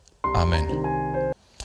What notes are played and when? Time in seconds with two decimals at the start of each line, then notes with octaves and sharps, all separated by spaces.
0.24 C2 C6
0.54 A#5
0.69 C3 D#3
0.84 G#5
1.14 C5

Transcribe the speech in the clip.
Amen.